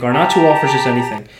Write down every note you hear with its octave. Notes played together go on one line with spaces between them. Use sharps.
G4 A5 A#5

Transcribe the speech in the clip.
Garnacho offers us anything.